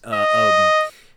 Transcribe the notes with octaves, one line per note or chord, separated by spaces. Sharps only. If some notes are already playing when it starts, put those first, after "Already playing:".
D#5